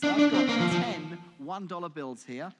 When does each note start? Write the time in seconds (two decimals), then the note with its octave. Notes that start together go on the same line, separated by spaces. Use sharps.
0.03 D4
0.19 D4
0.34 C4
0.49 A#3
0.60 F3
0.71 F3